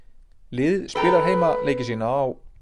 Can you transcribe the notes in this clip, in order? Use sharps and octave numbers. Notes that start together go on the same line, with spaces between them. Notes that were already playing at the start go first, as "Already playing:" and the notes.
A4 B4 G5 A#5